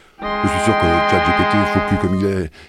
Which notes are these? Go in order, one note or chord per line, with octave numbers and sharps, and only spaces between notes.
G#3 D#5 G5 C6